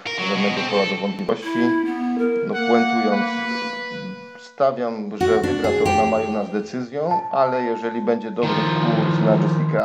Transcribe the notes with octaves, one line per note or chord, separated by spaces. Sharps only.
A#4
F#3
B2
C4
A4
E4
B3
A#4
A#3 F#5
B4
F#4
D4
G#4
G4
A5
D#3 F3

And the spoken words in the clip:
żadnego pola do wątpliwości. No, puentując, stawiam, że wygra to na Majuna z decyzją, ale jeżeli będzie dobry kurs na Jessica